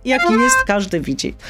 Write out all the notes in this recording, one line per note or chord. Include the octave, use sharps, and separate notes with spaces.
G#5
F5
F4
A4
C5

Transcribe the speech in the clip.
jaki jest, każdy widzi.